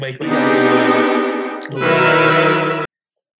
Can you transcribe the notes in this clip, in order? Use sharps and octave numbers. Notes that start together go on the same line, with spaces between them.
B3 C4 D4 D#4 G4 G#4
D#3 F#3 E4 A#4 B4 E5